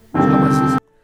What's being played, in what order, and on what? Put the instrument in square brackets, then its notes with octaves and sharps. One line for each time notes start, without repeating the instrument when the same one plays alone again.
[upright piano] F1 D#2 D3 G3 [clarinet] C4